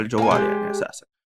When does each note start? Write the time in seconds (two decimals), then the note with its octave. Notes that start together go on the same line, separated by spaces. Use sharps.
0.18 A#3 G#5
0.31 G#3 G4